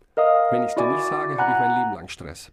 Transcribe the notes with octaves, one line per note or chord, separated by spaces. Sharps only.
A#4 D#5 F5 D#6
E4 F#4 D5 G#5 D6
F#5 G#5 A#5 B5 F#6